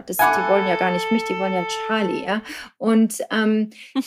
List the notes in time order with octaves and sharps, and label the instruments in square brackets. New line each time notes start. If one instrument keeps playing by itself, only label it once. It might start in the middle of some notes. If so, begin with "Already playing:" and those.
[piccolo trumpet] A4 [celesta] E5 B5 D6 [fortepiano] F#5 G#5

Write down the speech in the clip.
Das, die wollen ja gar nicht mich, die wollen ja Charlie, ja. Und ähm,